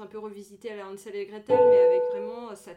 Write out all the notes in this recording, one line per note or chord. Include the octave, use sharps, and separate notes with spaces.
B4 A5